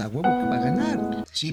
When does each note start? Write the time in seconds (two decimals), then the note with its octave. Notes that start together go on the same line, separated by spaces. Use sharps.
0.24 B3 F#5
0.42 A2
0.60 B3
0.79 A2
0.98 G#3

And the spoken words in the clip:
a huevo que va a ganar. Sí,